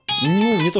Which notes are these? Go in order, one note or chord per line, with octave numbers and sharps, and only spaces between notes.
G#4
A4
A4
B4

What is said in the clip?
Ну, не то